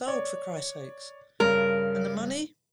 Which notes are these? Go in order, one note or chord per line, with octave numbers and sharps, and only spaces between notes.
C#5 D5
G2 C#3 A#4